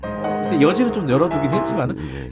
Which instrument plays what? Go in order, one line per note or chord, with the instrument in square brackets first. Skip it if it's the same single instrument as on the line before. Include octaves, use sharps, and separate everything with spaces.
[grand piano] G#2 C5 D#5
D#3 G#3 D#5 F#5
G#2 C5
D#3 G#3
C2
C3 E3
C2 E5 G#5
C3 E3 G#5 C6